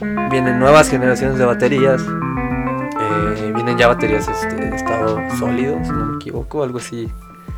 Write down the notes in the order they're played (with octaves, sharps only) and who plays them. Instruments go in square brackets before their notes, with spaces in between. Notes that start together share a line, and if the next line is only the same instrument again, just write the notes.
[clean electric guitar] G#3
F4
F4
G#3
C4
C4
B3
G#3
G#3
G#3
G#3
G#3
E3
G#3
E3
C3
B3
C3
C5
D4
A4
E3
A3
A3
G#4
F3
F3
D4
A4
A4
A3
C4
C4
F4
E3
C4
B2
B3
B3
E2
D3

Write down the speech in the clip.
vienen nuevas generaciones de baterías. eh, vienen ya baterías este, de estado sólido, si no me equivoco, algo así.